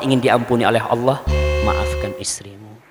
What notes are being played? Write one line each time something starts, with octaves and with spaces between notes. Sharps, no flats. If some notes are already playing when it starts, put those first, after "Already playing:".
D2 F#4 C5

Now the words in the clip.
ingin diampuni oleh Allah maafkan istrimu.